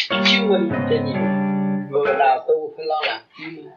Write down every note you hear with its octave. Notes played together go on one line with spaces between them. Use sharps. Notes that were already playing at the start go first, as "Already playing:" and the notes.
G3 A#3 F4 C#5
G#2 C#3 B3 C4 D#5
C#3 G3 D4 C#5 D5
A4 B4 C#5 F5 G5 G#5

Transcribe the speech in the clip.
chiếu minh cho nhiều. Người nào tu phải lo làm chiếu minh.